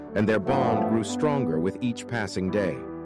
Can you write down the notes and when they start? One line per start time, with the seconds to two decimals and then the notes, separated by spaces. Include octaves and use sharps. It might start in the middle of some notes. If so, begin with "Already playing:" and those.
0.11 A3
0.43 A2 F3 A3 B3
1.07 B3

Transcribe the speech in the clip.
and their bond grew stronger with each passing day.